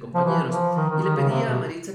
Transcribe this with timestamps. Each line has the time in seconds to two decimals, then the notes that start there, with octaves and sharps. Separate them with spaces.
0.15 F3
0.25 E3
0.50 F3
0.76 D#3
0.90 D#3
1.03 D#3
1.16 C#3
1.29 C3
1.47 B2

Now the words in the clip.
compañeros. Y le pedía a Maritza